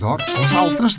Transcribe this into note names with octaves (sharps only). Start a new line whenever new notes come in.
E5
F4
C#5
G4
D4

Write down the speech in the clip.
d'or, els altres